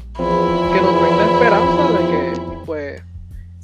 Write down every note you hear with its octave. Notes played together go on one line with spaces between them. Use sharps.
E2 F3 C4 E4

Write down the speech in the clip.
que nos brinda esperanza de que, pues,